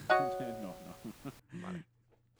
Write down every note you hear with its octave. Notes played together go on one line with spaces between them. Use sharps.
F#4 C#5 D#5 F#5